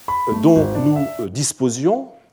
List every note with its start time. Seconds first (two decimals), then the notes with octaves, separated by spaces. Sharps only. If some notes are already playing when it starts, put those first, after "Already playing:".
0.08 B5
0.32 A3
0.56 G#1
0.75 D4
0.96 E5